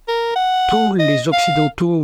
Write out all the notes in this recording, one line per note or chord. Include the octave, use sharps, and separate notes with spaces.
A#4
F#5
D#5
F5